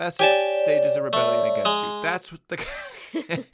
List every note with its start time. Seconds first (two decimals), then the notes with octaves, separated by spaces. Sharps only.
0.19 G4 C#5 D5 G#5 A5
1.13 A3
1.65 G#3 D#6